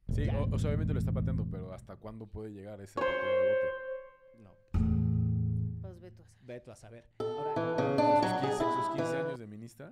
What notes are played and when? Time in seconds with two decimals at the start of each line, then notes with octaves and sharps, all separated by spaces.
0.09 E1 A1
2.97 C5 C#5
4.74 E2 A2
7.20 A4
7.56 E3
7.78 C#3
7.98 D4
8.22 F#3
8.43 G#4
8.60 E4
8.98 E3